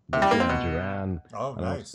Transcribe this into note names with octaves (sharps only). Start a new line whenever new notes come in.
C3
G3
A#3
C4
B2